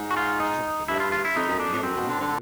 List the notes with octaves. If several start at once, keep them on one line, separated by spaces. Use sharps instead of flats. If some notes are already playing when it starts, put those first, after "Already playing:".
Already playing: G#2
F#4
F4
D#4
G2 E4
F4
F4
E4
F2 D#4
F#2
F2 D4
F2
F#2 C4
B2
D3
D3